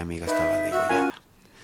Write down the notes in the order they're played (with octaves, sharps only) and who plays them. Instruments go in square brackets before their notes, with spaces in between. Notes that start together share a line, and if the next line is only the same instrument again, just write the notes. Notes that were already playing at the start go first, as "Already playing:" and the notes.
[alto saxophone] D#4 [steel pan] B4 [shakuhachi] E5
[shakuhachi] F#4 [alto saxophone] E5
[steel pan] C#4 F4 G#5 [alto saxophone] A#4